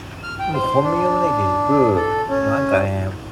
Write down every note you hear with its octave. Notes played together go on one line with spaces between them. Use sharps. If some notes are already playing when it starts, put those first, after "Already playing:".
F6
G5
C5
D4
A4
C#4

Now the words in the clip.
もうコンビニもね結局なんかね